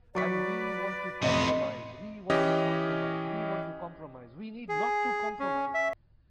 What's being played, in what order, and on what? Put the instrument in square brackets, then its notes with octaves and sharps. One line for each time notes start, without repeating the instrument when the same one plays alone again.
[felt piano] F#3 C#6 B6 [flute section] B4 D5
[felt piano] A1 F2 [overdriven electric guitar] C3 B3 [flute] D#5
[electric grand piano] E3 C#4 G4 D#5
[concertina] G#4
C#4
E5